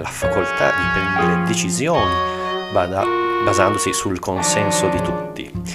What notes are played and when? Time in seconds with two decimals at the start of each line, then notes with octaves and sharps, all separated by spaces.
0.22 C#4 C#5
1.16 F3 F4 G#4 G5
1.93 F#3 C#5 D#5
2.44 D#5
2.99 F4 F#4 A#4
4.36 D#3 F3 F#3 D4 D5